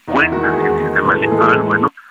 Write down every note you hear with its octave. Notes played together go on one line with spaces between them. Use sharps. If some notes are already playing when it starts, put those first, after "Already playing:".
E2 D#4
E4
D#3 G#3 F#4
G#4
E2
D#3 G#3
A2 B4
A4
G#4
E3 G#3 A4
A2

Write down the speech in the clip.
cuesta si el sistema electoral, bueno,